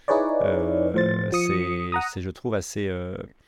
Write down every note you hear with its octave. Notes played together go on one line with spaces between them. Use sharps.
D#4 E4 G#4 B4 C#5 D5
A2 F3 C5 A6
F3 D#6 C#7
F#5 A#5 D#6